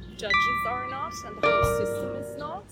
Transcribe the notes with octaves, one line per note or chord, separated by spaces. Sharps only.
D6 B6
A#4 D5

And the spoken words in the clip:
judges are not, and the whole system is not.